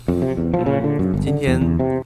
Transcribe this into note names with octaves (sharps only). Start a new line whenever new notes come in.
F2
C3
E2
F3
C#3
D3
F#2
G1
D3
E2
E2
C3